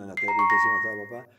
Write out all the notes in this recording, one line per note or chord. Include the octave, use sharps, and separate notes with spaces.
C7
A#5
C#6
A#6